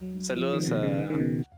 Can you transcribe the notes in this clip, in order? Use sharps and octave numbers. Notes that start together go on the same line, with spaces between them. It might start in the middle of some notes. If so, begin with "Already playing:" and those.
Already playing: F#3
F3
D#3
B2
C#3
D#3
D#3
C#3
B2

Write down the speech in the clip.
Saludos a, a